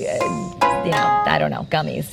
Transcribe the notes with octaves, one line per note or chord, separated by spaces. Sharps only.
F4
C#4 F4 B4 C#5
G#3 C#4 G#4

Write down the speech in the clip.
uh, you know, I don't know, gummies.